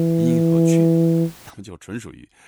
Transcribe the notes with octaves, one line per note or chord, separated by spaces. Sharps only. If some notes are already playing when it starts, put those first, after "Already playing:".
Already playing: E3